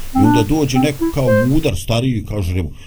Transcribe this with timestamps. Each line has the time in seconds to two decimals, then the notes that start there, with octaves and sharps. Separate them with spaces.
0.15 C4
0.24 D4
0.75 C4
1.01 E4
1.27 C5